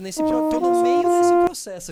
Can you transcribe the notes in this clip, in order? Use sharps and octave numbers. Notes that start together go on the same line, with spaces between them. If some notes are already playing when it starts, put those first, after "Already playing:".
D#4
F4
F4